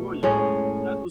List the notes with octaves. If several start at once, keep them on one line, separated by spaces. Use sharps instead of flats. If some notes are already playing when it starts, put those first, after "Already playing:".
Already playing: B2 A3
A2 G#3 C#4 G#4